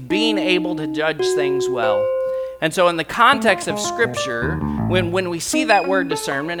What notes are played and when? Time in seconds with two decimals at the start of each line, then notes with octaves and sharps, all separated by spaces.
0.10 D#4
1.19 F#4
1.83 C5
3.33 A3
3.48 F4
3.70 G#3
3.85 F4
4.04 B2
4.17 D5
4.42 D#2
4.61 D2
4.78 A1
5.53 D#4
5.70 D#7
5.84 C#4
6.11 A4
6.32 C#5